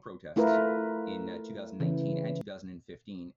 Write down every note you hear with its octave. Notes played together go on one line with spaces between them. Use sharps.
A3 E4 F4 A#4 B4
C#3 E3